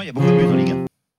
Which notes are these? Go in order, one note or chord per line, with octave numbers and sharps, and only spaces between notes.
C#3 F3
C3